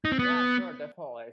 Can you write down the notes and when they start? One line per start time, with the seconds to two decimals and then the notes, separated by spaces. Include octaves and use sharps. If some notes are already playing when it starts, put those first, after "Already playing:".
0.05 D#4
0.12 C4
0.19 B3